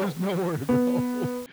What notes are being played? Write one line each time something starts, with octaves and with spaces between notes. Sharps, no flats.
B3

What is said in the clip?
there's nowhere to go.